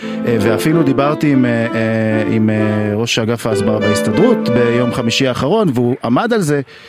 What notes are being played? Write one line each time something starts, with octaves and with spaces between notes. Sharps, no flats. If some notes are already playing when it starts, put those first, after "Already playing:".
Already playing: E3 A3 C4
F4 A4
D4 F4
E4
D4
E4
D4 F4
E4 G4
E3 A3 D4 G4 B4
B4 D5
A4 C5
B4 D5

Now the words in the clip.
אה, ואפילו דיברתי עם, אה, עם ראש אגף ההסברה בהסתדרות ביום חמישי האחרון והוא עמד על זה